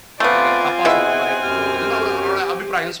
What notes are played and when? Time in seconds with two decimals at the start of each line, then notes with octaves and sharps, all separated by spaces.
0.20 A3 B3 C4 F4 D5 F5 G#5
0.85 B2 E4 G#4 E5 F#5
1.43 F#2 G4 F6